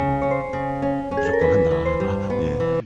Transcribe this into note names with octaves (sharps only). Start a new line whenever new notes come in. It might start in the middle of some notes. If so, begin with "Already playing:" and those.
Already playing: C#3 C#5
C#4 C#5
C5
C#3
C#4
C#4
G#4
A4
A#4
E3 B4
E3
C5
G3
B3
E3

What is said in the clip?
뭐 무조건 한다. 아, 예.